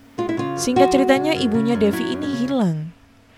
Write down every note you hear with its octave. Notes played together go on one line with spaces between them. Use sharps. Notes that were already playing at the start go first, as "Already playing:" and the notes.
G#3 F4
E4
C#3 F4
F#2
F3 F#4
G#3
C#3
F#2
C#3
F#2
F#3 E4
F#2
C#4
C#3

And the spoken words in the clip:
Singkat ceritanya ibunya Devi ini hilang.